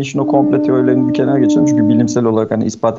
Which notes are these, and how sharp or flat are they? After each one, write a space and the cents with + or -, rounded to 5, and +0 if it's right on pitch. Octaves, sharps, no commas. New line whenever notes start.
D4 +30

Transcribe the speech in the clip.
işin o komple teorilerini bir kenara geçelim çünkü bilimsel olarak hani ispat